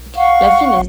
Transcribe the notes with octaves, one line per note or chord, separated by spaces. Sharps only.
F5 F#5 C#6